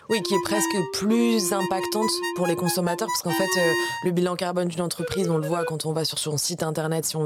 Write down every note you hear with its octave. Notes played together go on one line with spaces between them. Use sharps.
A#5
F4
B5
E4
G5 A#5
G4
F#4
F4
A#5
A#5
B5
A#5
G#5
G#5
A5
B5
E4 G5 A#5
F#4
F4
B4
A#4
A4
A#4
C#5
C5
B4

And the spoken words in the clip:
Oui, qui est presque plus impactante pour les consommateurs, parce qu'en fait, euh, le bilan carbone d'une entreprise, on le voit quand on va sur son site internet si on